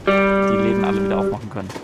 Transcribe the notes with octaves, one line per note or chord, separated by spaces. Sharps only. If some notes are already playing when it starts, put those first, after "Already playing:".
G3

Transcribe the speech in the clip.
die Läden alle wieder aufmachen können.